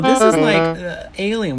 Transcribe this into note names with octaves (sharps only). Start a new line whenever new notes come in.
C4
A3
E3
D#3
E3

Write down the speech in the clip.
This is like uh, Alien.